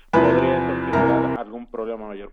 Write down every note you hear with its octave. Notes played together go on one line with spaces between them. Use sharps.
E2 C3 F3 B4 B5
C2 C3 E3 A#4 A#5